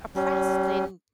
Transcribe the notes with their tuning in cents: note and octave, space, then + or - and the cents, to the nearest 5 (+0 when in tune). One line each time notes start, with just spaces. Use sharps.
G3 -35 C#4 +0